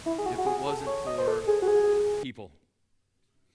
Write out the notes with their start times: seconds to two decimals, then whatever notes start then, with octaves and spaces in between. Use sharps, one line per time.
0.06 E4
0.18 G#4
0.26 F#4
0.38 F#4
0.46 G#4
0.66 A4
0.87 C#5
1.07 D#5
1.18 C5
1.28 A4
1.47 G#4
1.62 F#4
1.68 G#4